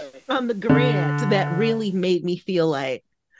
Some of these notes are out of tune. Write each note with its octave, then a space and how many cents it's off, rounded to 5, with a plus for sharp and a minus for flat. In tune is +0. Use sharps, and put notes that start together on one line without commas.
D3 -20